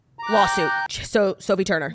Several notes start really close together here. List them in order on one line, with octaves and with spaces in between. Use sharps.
A#5 D6 F#6 G5 G6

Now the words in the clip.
lawsuit. So Sophie Turner.